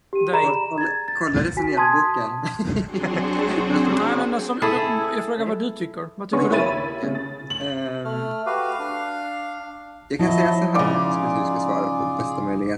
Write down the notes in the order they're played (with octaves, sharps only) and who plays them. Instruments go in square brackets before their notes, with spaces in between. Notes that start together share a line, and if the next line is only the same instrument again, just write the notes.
[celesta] G4 D#7
G#4 D5 A#5 B5 E7
G#6 A6
A6
F#4 G#5 B6
A5 C6 D#6 G#6
[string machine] F#3 C4 D4 F#4 G#4 C5
[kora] E4 G#4 A4
[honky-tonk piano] C#3 B3 C#4 D4 C#6
D#2 E4 C#5 B5 A6 D#7
C#3
A6
F#7
[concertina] A3 F6
[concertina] F#4 G4 B4 [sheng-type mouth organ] F5
[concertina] D4
[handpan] F3 E4 [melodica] F#3 D#5 A5
[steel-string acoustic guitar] G#2 C#3 [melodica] F4 G#4 [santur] D5